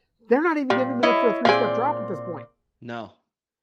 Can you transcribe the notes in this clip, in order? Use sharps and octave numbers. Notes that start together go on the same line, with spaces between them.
A#2 G3
E4 C#5 D#5
A#2 C4 G#4 D5 F5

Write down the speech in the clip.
They're not even giving him enough for a three step drop at this point. No.